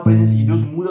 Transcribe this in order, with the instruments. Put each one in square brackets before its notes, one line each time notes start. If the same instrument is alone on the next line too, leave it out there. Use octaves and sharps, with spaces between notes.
[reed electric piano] A2